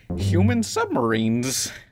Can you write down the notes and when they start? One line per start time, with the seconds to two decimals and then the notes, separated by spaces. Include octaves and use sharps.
0.10 F2
0.20 G2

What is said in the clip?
human submarines